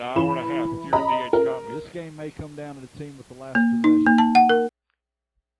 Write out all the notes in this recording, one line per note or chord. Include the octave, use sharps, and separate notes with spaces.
E3 B5 E7
D#5 A#5 B5
A#4
A#3
D#4
A#3
A5
F#5
A#4